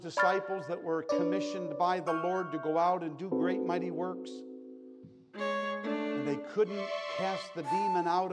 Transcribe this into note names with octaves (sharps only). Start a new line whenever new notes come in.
D5 B5 C#6 F6 A6
D4 B4 C#5 D5
E5 C#6 F6 G6
C4 D#4 F#4 A4 B4
G#3 C#5
A3 D4
D5 E5 C6 C#6
A5